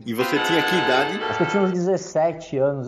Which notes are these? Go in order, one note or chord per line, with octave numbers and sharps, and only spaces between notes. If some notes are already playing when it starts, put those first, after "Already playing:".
B3 C4 F4
F2 G#2 G#3 A4 B4 F#5
B2 G3 A#3 A4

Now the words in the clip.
E você tinha que idade? Acho que eu tinha uns 17 anos.